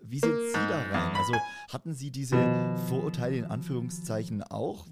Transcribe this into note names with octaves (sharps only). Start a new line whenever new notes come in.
A#3
G#2
E2
B5
G#5
B2 D#3 F3